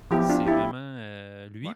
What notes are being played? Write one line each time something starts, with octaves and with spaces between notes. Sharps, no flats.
F3 B3 E4 G4
D4 F4
E4 G4